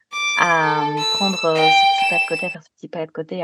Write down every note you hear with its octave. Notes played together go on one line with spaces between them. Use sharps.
D6
A4
E6
G5
E7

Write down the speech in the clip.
à, mmh, prendre, ce petit pas de côté, à faire ce petit pas de côté,